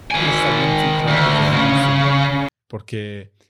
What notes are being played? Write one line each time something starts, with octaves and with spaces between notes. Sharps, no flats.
D#3 G#5
D2
C#3